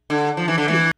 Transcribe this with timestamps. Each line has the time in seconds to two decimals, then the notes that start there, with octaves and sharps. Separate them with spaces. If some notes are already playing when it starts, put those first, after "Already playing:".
0.10 D3
0.37 F3
0.48 E3
0.58 D3
0.68 E3